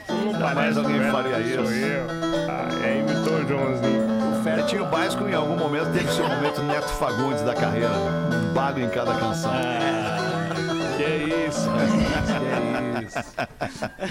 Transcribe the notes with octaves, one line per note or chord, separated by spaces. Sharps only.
D2 D4
E3
B3
D2
D2 C4
C3
E3
D2
E3
E3
E4
E3 D4
B1
E4
A2
E3 F#4
E4
F#4
B1
B1
A2 E4
A2
C4
B1
B1 D4
B1
E4
B1
D3
D3
E2
D3 B4
D3
C5
D3
C5
D3 B4
D3 B4
A4
D3
E2 G4
D3 A4
G4
E2
E3 B4
F#2
F#2
E3 C4
B3
C4
E3
C4
E3
E3 E4
E3
F#4
E3
E3 F#4
E4
F#2 F#4
G4
A4
E3
D3 B4
A1
C5
A1 B4
C5
A1 B4
D3
G2